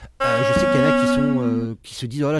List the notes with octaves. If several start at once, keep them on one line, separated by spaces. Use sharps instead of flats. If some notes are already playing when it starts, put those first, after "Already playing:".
C#4
B3